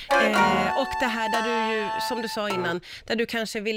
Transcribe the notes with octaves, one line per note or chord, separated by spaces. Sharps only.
F3 C#4 C5 D5 G#5
D#2 G#3 B3 F#4 A#4 F6
A5
A3
B2 A4